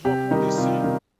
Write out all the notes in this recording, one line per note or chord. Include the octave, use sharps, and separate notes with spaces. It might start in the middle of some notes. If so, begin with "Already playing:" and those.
C3 G4
D#3 G3 D#4
C3 F4
D#3